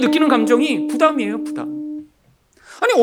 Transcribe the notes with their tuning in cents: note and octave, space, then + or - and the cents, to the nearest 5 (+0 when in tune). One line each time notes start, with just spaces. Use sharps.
D4 +45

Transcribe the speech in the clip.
느끼는 감정이 부담이에요, 부담. 아니,